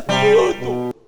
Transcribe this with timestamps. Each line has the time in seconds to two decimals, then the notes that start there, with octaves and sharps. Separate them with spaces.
0.08 C3 G3
0.60 B2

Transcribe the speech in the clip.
tudo